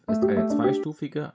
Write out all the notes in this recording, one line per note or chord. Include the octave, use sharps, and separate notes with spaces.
A3
G4
A3
D4
G4